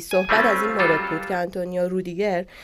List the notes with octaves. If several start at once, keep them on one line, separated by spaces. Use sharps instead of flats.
G#5
G3 A3 C4 C#4 F4
F#3 G3 F4 A4